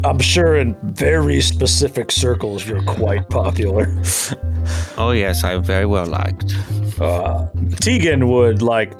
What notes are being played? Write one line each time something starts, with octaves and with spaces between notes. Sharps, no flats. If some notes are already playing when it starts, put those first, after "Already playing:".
Already playing: F2
E2
F2
G2
F#2
F2
E2
F2
E2
F2
F#2
G2
G#2
F2
E2
F2
F#2
F#2
G2